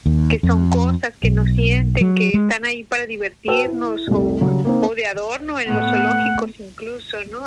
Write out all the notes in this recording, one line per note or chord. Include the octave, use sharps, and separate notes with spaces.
D#2
F2
B1
F#3
G#3
F#4 B4 C5 G5 A5 E6
E4
F1 C2
C#3 F#3 G3
A#3 C4 D#4
A2 A3 B3 F#5